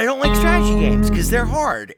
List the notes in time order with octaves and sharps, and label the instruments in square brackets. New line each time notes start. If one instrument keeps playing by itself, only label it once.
[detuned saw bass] F1 [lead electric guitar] G#3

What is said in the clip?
I don't like strategy games because they're hard